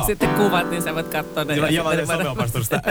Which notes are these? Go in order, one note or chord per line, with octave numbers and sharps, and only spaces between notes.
D3 E3 F#3 G3 B3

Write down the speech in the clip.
kun sitten kuvat, niin sä voit katsoa ne. Ja- mä sitten teen someopastusta.